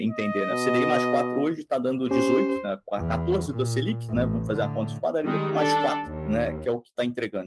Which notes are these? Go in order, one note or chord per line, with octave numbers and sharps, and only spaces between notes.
D#5
B2
C#4 G4 C5
E2
A#2
A1
A2 D3
D#3 G3 G#3 D#4
D4 A4
D#2